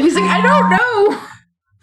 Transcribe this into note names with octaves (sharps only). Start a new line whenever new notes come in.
F#3 C6
F#3
A#5
F#3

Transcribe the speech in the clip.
he's like, I don't know,